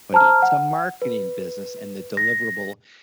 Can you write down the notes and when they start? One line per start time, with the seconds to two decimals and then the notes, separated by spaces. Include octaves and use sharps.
0.13 C5 A5 A#5 F6
0.42 F#5
1.02 B4
2.17 A#6